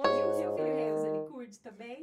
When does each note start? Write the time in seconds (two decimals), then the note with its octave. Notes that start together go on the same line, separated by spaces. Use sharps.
0.04 G#2 C#5
0.58 D#3